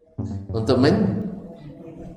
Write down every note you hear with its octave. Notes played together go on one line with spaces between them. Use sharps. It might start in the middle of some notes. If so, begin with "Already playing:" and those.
F#2 A2
G2
F#2
F#2 A2
G2 B2
A2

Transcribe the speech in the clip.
Untuk men